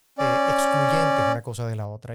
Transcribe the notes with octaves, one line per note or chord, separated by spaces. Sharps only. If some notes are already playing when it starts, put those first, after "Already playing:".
C#4 D5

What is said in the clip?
eh, excluyentes una cosa de la otra.